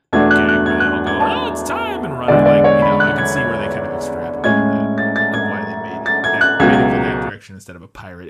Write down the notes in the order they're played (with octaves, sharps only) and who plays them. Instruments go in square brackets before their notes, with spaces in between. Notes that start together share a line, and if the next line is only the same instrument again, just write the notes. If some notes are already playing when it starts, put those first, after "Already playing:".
[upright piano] E2 B2 A3 D4 G#6
F#6
F#6
G#6
F#6
G#6
A5
E2 D3 G#3 D5
D5
C#5
B5
F#6
G#6
G#6
A2 G#3 C#4 G#6
A6
A6
G#6
A6
G#6
F#6
C#2 B2 F#3 G#6
G#6